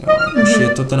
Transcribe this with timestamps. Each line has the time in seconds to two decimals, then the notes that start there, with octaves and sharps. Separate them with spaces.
0.08 D#5
0.17 F6
0.27 D#6
0.36 D5